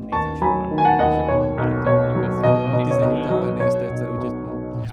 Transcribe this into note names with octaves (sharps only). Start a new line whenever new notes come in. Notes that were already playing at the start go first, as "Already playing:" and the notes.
Already playing: A1
D#2 A5 C#6
F#3 G#5 B5
D#3
G#5
F#5 A5
D#2 D#5 F#5
D#5
B1 C#5
B1
B2 C#5
F#3
B2 D#5
B2
C#5
B1 D#5
F#3 D#5
B2 C#5
B1
B1
B1